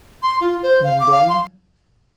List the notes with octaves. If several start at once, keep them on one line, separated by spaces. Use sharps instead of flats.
C6
F4
C5
F5
D6
F5
C6